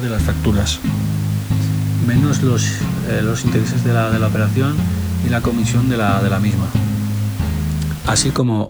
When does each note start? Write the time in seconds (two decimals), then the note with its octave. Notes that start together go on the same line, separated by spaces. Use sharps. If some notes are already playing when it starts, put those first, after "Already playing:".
0.18 D#2 D#3 C4
0.84 G#2 D#3 G#3 C4
1.50 G#2 D#3 C4
2.15 G#2 D#3 G#3 C4
2.81 C2 C3 F3 G#3
3.46 A#2 F3 C4
4.12 G#2 F3 A#3
4.78 F2 F3 G#3
5.43 C2 A#2 G#3
6.08 A#2 G#3 C4
6.74 G#2 G#3 C4
7.39 D#2 D#3 G#3
8.05 C2 C3 D#3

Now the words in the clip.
de las facturas, menos los, eh, los intereses de la, de la operación y la comisión de la, de la misma, así como